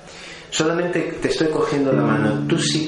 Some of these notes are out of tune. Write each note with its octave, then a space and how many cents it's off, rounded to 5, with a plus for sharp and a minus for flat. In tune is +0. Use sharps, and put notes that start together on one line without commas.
D3 -45 A3 +0 D4 +0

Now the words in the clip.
Solamente te estoy cogiendo la mano. Tú si